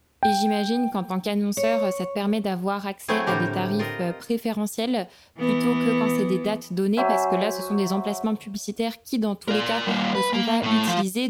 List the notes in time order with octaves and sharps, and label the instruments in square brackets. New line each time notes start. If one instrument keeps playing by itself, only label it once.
[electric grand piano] G5
[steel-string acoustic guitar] C#5
[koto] F#3 A3 C4 E4 G#4
A2 D3 G3 G4 A#4
F4 A#4 D#5
[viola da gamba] E3 B3
[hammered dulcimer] F#3 C5 E5 G#5
[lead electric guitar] A#4 D5
G3 A#3
B4
A#3
A2 A3
F3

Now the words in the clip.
Et j'imagine qu'en tant qu'annonceur, ça te permet d'avoir accès à des tarifs préférentiels plutôt que quand c'est des dates données, parce que là, ce sont des emplacements publicitaires qui, dans tous les cas, ne seront pas utilisés.